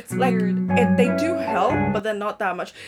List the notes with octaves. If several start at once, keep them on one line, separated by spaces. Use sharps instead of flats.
B2 F#3
G2 F#3 C#5 G#5
C#4 E4 B4
G#4 C#5 F#5 A5
C#2 G2 D4 G#4 F#5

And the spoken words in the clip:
it's like, weird. It they do help, but they're not that much.